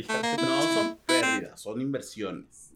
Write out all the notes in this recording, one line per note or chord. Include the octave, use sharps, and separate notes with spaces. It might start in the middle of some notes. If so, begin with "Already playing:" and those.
A3
A#3
E4
E4
C4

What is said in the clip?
de No son pérdidas, son inversiones.